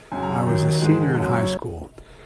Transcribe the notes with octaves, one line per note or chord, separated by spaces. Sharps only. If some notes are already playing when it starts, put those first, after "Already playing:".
F#2 C#3 F#3 G#5
A#5
D#2 D#3 F#3
G#2 D#3 G#3
F#2 C#3 F#3
C#5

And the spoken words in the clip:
I was a senior in high school,